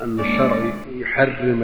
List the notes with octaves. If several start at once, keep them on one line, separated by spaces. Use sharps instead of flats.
D#2 G#3 C#4 D4 C#5 D5